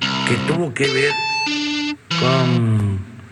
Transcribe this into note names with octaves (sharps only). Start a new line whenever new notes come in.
C2
A4
A5
D4
E3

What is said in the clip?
que tuvo que ver con